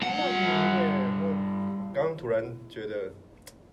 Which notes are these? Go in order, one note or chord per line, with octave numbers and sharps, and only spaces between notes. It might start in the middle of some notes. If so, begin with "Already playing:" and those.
G2 F#5